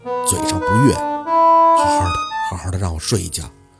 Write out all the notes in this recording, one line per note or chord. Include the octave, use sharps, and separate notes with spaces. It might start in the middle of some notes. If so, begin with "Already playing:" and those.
B3
D#4
B4
D4
E4
D4
D#6
A5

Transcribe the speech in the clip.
嘴上不悦：“好好的，好好的让我睡一觉，